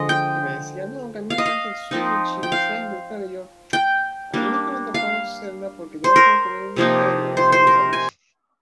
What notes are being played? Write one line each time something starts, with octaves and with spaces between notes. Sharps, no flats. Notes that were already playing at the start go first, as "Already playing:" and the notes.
Already playing: D3 F3 G#3 D#5
G5
F5
D#5
F5
F3 C4 D#4
G5
F5
G5
G3 A#3 D4
F5
C5
A#4
C3 F3 A#3 D#4
C5
C5
A#4
G#5